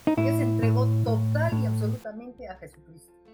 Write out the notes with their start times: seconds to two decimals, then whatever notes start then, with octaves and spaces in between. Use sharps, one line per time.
0.07 D#4
0.17 A2 E4
0.62 A2
1.07 A2
1.52 A2